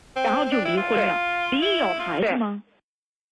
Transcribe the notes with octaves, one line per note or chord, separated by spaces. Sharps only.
C4
C4
D4
E4
F4
E4
F4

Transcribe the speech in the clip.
然后就离婚了。离异有孩子吗？